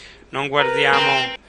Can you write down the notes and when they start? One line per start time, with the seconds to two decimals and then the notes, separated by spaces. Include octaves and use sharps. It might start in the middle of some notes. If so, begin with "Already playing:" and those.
0.59 A#4 B4 A#5
0.93 C4